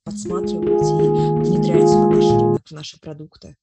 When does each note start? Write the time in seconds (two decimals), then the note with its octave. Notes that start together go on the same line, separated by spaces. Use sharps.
0.07 G#3
0.25 F4 G#4
0.44 G#3
0.62 F4 G#4
0.81 D#3
0.99 G#4
1.04 A#3
1.19 D#3
1.36 A#3 G#4
1.55 G#3
1.74 F4 G#4
1.92 G#3
2.11 F4 G#4
2.30 A#2